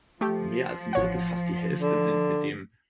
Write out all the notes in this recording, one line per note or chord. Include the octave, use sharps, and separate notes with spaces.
F3 A3 G4
A1 C#5 F#5
D3